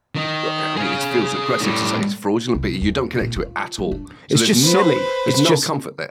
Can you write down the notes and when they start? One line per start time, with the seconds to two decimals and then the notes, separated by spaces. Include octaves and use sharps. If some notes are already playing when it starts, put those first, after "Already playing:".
0.15 D#3
0.77 G#4 F5
1.61 A2 G3
2.54 C2
2.81 E2
3.21 A#2
3.36 F4
3.78 F#3
3.91 D4
4.63 B4 C5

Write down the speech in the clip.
I mean, it feels aggressive to say it's fraudulent, but you don't connect to it at all. So It's just no, silly. There's It's no just- comfort there.